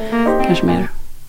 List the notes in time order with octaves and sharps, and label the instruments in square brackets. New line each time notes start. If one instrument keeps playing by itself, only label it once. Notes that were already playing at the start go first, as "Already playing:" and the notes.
Already playing: [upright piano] A3
[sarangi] A#3
[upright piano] D#4 G4 C5
[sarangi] C4
[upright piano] A#2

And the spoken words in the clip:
kanske mer,